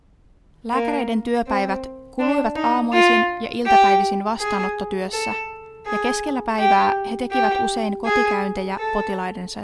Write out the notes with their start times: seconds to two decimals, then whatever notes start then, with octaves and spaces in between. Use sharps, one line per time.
0.72 A#3
1.47 C4
2.19 D4
2.56 D#4
2.93 F4
3.66 G4
4.39 G#4
5.12 A4
5.85 G#4
6.59 G4
7.31 G4
8.05 G#4
8.78 A4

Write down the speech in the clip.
Lääkäreiden työpäivät kuluivat aamuisin ja iltapäivisin vastaanottotyössä, ja keskellä päivää he tekivät usein kotikäyntejä potilaidensa